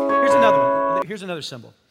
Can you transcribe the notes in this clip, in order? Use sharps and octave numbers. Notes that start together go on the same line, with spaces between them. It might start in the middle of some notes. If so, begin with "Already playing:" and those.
Already playing: C#4 E4 G#4
C#5
B4